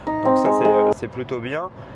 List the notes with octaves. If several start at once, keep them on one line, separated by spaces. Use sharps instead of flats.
D#4
C4
G#3
G#3